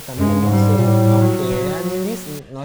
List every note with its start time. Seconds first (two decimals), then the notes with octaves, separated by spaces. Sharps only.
0.17 F#2 G#3
0.29 G2
0.41 G#2
0.52 G3
0.77 A#2
0.87 A2
1.21 F#3